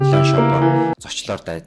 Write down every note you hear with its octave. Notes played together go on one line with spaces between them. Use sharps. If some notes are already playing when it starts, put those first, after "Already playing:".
Already playing: C#3 G4
E4
A#3
E3